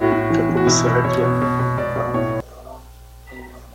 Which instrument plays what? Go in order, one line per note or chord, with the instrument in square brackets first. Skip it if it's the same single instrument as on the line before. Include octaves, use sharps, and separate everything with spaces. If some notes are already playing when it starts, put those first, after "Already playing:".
Already playing: [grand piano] A2 F#4
A2
E3
E3
F#4
B2 E4
B2
B2 C#5
B2
B2
B2
B2 D5
B2
A2 C#5